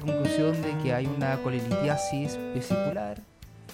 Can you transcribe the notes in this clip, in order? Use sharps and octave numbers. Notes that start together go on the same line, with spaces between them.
D4
D#4
D#3
D3
B3
G3
G5
B3
G3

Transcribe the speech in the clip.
conclusión de que hay una colelitiasis vesicular